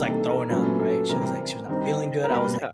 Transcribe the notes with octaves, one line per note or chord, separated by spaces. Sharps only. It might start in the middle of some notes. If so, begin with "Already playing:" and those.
Already playing: C3 E3 G3 A#3 D#4
A4
A#4
A#2 F#3 A3 C#4 B4
A4
C3 E3 G3 C4 A#4
D#3 G3 C4 D#4
A#4
B2 G3 A#3 B4